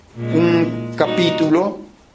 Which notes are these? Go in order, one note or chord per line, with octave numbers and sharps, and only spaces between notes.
A#2 G#3
G3 D#4 F#4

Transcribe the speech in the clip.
un capítulo